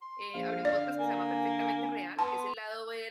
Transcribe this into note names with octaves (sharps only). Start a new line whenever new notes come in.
C6
A#1 F5
D3 D5
A#3 G#5
B3 A5 C6